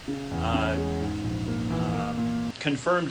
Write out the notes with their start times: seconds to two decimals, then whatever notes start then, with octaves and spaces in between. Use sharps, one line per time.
0.08 C#3
0.31 E2
0.54 C#4
0.78 G#3
1.00 G#2
1.23 A#1
1.48 A#3
1.70 E3
1.94 A#3
2.18 A#2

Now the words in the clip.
uh, um, confirmed